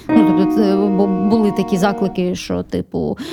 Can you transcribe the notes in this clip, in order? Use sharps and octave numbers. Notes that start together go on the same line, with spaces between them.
A#3 D#4 F#4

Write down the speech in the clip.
Ну, тобто, бо були такі заклики, що, типу,